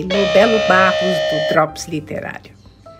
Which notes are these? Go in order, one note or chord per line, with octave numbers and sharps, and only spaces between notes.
C#5 D#5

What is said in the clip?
Elo Belo Barros do Drops Literário.